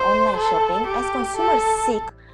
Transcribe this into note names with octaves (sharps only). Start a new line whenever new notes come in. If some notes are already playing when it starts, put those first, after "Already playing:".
Already playing: C5
A4
G4
A4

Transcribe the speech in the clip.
online shopping as consumers seek